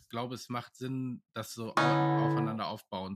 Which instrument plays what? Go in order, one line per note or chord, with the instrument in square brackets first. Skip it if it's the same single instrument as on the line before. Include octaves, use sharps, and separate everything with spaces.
[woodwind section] D3 E4 [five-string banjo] B3 C#4 D#4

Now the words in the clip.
glaube, es macht Sinn, das so au aufeinander aufbauen